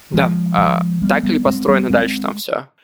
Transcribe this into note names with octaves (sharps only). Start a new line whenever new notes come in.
F3 G#3
F3 G#3
G3 B3
G3 B3
G#3 C4
G3 B3
G#3 C4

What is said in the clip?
Да. А, так ли построено дальше там все?